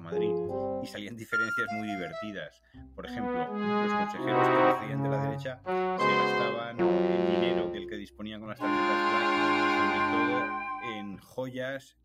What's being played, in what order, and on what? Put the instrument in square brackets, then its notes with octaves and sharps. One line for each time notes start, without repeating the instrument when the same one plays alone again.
[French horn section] F3 G#4
G3 C4
[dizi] F6
F5
F5
E5
[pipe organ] B3
G#3 G#4
C3 C4 D#4 E4 F#4
C#3
[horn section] F#3
C#3 G#3 B3 F#4 C5 C6
[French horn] F2 [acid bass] F#3 [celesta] F4
[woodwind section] G#3 D4 [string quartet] F4 G#4 C#5 [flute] G5 [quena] C6